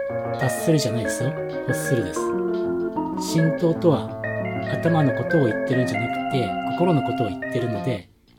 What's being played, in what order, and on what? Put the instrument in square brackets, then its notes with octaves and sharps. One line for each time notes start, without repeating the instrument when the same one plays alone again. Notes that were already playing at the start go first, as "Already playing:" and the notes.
Already playing: [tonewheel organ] C#5
[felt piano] A#2
A#2
[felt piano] A#2 [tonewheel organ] D#5
[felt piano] A3
A3
A3
[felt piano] D#4 [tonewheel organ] C#5
[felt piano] D#3
F#4
D#4
[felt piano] D#3 [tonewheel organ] C#5
[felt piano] A#3 [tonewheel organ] C#5
[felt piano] D#4
[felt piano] A#3 [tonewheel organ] F4
[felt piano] F#3
A3
F2
A3
[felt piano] F2 [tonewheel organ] D#4
[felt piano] F#3 [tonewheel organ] D#4
[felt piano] A3
[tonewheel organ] C#5
[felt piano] C3
A3
A2
A2
A2
[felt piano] A2 [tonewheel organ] D#5
[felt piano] F#3 [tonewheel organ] F5
[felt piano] A2
[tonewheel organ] D#5
[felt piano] A2
[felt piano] A3 [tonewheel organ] C#5
[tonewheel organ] D#5
[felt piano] C3
[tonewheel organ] C#5
[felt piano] F3
[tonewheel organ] C5
[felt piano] A3
[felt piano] C3 [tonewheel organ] C#5
[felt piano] F3
[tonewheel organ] D#5
[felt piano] C3
[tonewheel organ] F5
[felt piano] C3
C4
F#3
C4
C3
C3
C3
C3
C3
[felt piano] C3 [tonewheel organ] D#5
[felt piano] F4
F3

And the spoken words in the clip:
達するじゃないですよ。欲するです。浸透とは頭のことを言ってるんじゃなくて、心のことを言ってるので、